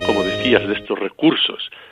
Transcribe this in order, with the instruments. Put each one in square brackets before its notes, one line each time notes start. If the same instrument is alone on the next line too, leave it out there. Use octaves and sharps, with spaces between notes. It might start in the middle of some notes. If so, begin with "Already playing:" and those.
Already playing: [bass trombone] F#2 [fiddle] D#5
[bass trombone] G#2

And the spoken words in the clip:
Como decías, de estos recursos